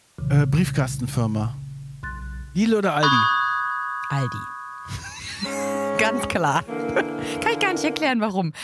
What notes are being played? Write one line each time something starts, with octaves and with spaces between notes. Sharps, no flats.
C2 A#2 C#3 E3
F#1
B1 C6 F#6 A6
B5 C#6 D#6 F#6 G#6
G#2 C#4
D3 E3 A#3